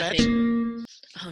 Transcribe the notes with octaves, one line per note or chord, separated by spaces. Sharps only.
A#3